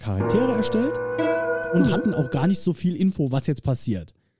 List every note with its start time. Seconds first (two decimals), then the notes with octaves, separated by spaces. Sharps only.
0.20 G#1 A#2 A#4 B4
1.19 E4